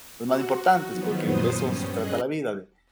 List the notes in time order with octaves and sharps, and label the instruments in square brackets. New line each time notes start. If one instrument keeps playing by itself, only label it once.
[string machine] F#4
D#3 F3 F#3 B3
F#2 A#2 F#3 B3 C5 D#6
G2 G3 C#4
G#4 D#5 F#6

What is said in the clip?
los más importantes, porque de eso se trata la vida,